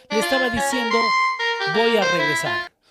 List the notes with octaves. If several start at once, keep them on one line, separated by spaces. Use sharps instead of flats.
D4
F4
C#4
A#4
C6
A#4
G4
A#3
C5
E4
F4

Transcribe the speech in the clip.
Le estaba diciendo, voy a regresar.